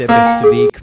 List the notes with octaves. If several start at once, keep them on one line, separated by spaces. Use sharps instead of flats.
A#3 A#4
G5
G#4